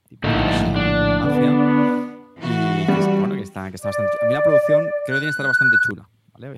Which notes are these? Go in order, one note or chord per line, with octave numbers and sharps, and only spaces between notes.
A#1 A2 D3 D#3 A3 A#3
D4
D3 B3
E3 F#4
G3
D5
F#6